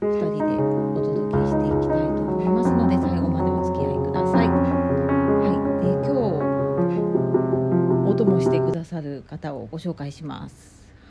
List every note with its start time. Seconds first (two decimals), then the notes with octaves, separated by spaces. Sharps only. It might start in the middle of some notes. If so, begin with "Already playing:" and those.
0.02 G#3
0.21 G#3
0.40 D#4
0.58 C#3
0.77 G#3
0.96 G#3
1.15 G#3
1.33 C#2
1.52 D#4
1.71 C#2
1.90 D#4
2.09 G#3
2.28 F#3
2.47 F#3
2.65 F2
2.84 C4
3.03 F2
3.22 F2
3.39 F#3
3.58 F#3
3.78 C#3
3.96 C#3
4.15 F#3
4.34 F2
4.53 C#4
4.71 C#4
4.89 C#3
5.09 C#4
5.28 G#3
5.45 C#4
5.65 C#4
5.83 C#3
6.02 C#3
6.20 C#3
6.40 C#4
6.59 C#3
6.78 F3
6.96 G#3
7.15 C3
7.34 C3
7.52 C3
7.71 F3
7.90 C3
8.09 C3
8.27 C3
8.46 C3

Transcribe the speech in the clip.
2人で お届けしていきたいと思いますので最後までお付き合いください。はい、で今日お供してくださる方をご紹介します。